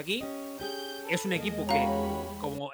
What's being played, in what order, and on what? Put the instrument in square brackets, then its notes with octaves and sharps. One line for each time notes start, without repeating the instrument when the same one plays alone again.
[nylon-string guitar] C#4 G4 D#5
[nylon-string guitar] C#4 G4 G#4 [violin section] G6
[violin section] A4 B4
[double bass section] E2 G#3 [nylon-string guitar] A#3 [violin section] D#5
[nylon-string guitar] C#4 F#4 A#4 [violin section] G4 C#5 B5 [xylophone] F5 A#5